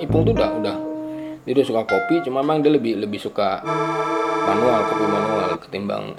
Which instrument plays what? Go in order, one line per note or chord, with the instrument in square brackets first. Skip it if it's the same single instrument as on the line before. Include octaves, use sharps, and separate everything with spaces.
[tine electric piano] A1
D#4
F5
[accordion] D#3 E4 A4 D6